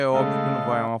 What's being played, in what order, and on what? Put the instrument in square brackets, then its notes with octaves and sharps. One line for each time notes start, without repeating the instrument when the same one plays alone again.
[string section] C#3 G#3 A3 [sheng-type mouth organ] A4 D#5 F5